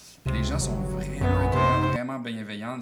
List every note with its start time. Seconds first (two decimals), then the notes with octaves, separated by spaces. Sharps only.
0.26 C#2 C3
0.61 G1 F#3
1.21 A#1 F#2 B3
1.54 C3 D#4 C5